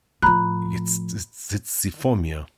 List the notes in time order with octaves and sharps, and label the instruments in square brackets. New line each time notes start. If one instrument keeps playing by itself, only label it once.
[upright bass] A2 F3 [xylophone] A#5 B5 F#6